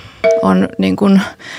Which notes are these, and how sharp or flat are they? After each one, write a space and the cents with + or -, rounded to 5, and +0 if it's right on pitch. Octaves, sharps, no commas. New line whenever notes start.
A#4 -20 E5 +0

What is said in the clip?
on niin kuin